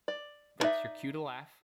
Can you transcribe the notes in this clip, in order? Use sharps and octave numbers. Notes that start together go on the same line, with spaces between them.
D5
B3 D#4 B4 D5 E5